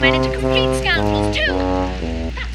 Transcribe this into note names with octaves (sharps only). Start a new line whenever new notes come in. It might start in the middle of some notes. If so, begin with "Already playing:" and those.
Already playing: C3
C3
G#2
F#2
E2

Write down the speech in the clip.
men into complete scoundrels. Two, that